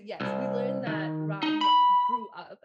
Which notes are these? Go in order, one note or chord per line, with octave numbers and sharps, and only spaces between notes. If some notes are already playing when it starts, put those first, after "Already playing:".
C2
D#3
D#4
B5